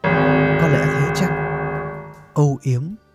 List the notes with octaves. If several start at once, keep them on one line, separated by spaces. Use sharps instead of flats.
D1 G#1